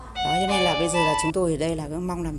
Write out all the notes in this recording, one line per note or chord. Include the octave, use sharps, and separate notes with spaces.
F#5
D5 G#5
A5 B5